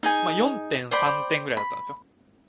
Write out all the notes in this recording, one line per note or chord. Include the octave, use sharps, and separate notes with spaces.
D#4 G#4 G#5
C5 D5 G5 B5
B5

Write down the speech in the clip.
まあ、4.3点ぐらいだったんですよ。